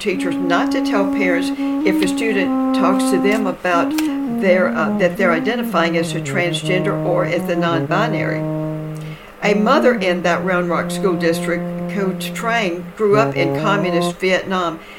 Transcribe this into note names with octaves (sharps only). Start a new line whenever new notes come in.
C#4
C#4
D#4
C#4
C4
C#4
C4
C#4
D#4
C#4
A#3
G#3
A#3
G#3
F3
A#3
C4
A#3
F#3
F3
D#3
C#3
D#3
D#3
F#3
F3
C#3
D#3
F3
F#3
A#3
F#3
F3
C#3
C#3
D#3
F3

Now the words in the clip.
teachers not to tell parents if a student talks to them about their uh, that they're identifying as a transgender or as a non-binary. A mother in that Round Rock school district, Coach Trang, grew up in communist Vietnam,